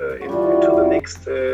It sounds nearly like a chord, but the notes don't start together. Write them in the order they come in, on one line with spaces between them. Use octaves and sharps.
F#4 F4 G3 E3